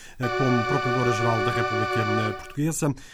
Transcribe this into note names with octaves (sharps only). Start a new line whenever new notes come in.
F#4 D5